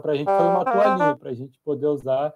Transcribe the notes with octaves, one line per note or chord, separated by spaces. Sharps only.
G3
C4
A#3
C4
D4